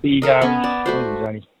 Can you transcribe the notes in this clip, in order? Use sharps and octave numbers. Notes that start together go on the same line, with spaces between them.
A4 A#4 D#5
B3 C#4 G#5
D5
A3 F#4 C5